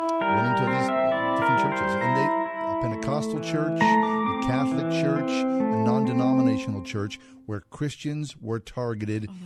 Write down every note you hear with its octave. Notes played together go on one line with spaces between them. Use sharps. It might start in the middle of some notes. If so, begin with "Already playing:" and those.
Already playing: E4
G3 A#4
A#4
C4
E5
E4 D5
A#4
G3
C5
E4 A#5
E4
A3
E3
A3 A#5
D6
C4 D6
E3
C4
A3
C4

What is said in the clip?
went into these uh, different churches. And they, a Pentecostal church, a Catholic church, a non denominational church where Christians were targeted